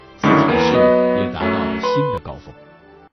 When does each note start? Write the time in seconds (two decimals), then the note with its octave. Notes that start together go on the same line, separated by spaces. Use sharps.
0.23 C#2 F#2 A2 D3 D#3
0.48 E2 A#3 B3
0.71 F#3 B3 D#5
1.40 F#2 F#3 A3
1.83 B4 B5 C6